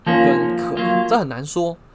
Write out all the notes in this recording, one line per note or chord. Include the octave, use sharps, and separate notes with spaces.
D#3 F3 A#3 C#4 F4
F#3 A#3 F4